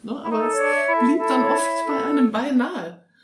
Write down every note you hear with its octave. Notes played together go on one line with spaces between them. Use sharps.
E4
D#4 A4
C#5
D4
E5
E4
A4
E4 A4
C#5
E5
A4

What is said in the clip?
Ne? Aber es blieb dann oft bei einem beinahe.